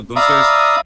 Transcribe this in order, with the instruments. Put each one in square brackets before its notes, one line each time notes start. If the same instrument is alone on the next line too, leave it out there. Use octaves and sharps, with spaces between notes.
[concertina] D5 E5 F5 A#5 B5 D#6